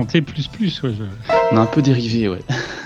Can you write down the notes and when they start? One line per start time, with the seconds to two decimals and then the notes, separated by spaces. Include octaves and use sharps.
1.29 E5
1.33 A#4
1.36 C5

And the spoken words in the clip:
T plus plus, ouais, je- On a un peu dérivé, ouais.